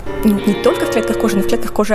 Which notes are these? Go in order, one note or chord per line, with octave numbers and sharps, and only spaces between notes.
C#3 G3 D4
A#3 F4
A4 B4 C#5
D#4 C#5 D5